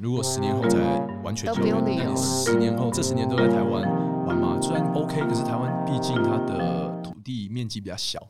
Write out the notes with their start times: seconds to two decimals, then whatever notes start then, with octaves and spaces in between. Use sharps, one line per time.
0.17 G2 C3
0.62 A#2 C#3 G3 A#3 F4 A#4
1.09 G2
1.54 C3 G3 A#3 F4 A#4
2.00 G2 C3
2.46 A#2 G3 A#3 F4 A#4
2.92 G2 C3
3.38 A#2 C#3 G3 A#3 F4 A#4
3.83 C3 D#3 F3
4.30 A#3 F4
4.75 F3
5.21 A#3 F4
5.68 F3
6.14 A#3 F4
6.59 F3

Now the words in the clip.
如果十年后才完全消灭，那你十年后这十年都在台湾玩吗？虽然 OK，可是台湾毕竟它的土地面积比较小。